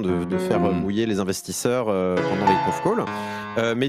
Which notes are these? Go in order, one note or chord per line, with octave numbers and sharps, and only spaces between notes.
F2
F#3
F4
C#3 E3 B4
A5
G#2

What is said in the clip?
de, faire euh, mm. mouiller les investisseurs euh, pendant les conf calls. Euh, mais